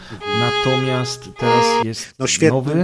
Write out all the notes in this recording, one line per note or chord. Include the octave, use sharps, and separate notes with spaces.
G#4
A#3 G#4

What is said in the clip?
Mhm. Natomiast teraz jest No świetny nowy.